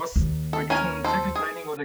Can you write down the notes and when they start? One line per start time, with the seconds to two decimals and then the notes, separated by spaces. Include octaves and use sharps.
0.16 D#2
0.53 A4
0.70 C#4 A#4 G#5
1.04 A4 C5
1.35 G#4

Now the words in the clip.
was bei diesem Zirkeltraining oder